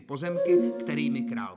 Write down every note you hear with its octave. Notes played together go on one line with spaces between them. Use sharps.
C5
C#5
F4
A#3